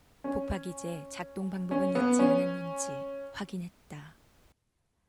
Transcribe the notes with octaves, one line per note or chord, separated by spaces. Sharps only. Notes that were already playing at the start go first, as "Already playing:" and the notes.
C#4
C#4
B3
C#4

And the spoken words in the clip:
폭파기제 작동 방법은 있지 않았는지 확인했다.